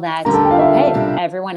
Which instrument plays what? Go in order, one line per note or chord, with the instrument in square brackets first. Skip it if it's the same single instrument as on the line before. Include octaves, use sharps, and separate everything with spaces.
[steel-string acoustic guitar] D2 D3 G3 [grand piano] A#4 A#5
[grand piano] A4 A5
G5
F4 F5
E5
[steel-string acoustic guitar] C3 G3 D4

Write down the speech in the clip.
that, okay, everyone